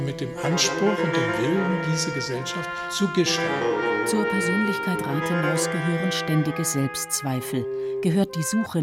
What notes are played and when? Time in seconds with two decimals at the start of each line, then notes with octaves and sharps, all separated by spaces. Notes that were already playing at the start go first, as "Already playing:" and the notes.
Already playing: E3
0.36 F3
0.44 E3
0.51 C#3 C5
0.62 C3
0.69 C#3
0.74 E3
0.86 F3
0.98 E3 A#4
1.13 E3
1.28 F3
1.42 E3 A#4
1.56 C#3
1.69 E3
2.34 F3 F4
3.26 E3 G4
3.37 E3
3.49 C#3
3.61 A#2
3.71 G#2 A#4
3.81 A#2
3.91 G#2
4.02 A#2
4.11 G#2
4.17 A#4
4.22 A#2
4.32 G#2
4.42 A#2
4.51 G#2
4.64 C3
4.94 G#2
5.09 E3 G#4
5.21 E3
5.32 F3
5.43 F3
5.54 E3 G4
6.46 G#4
7.37 C3
8.29 C5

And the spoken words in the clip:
mit dem Anspruch und dem Willen, diese Gesellschaft zu gestalten. Zur Persönlichkeit Rathenaus gehören ständige Selbstzweifel, gehört die Suche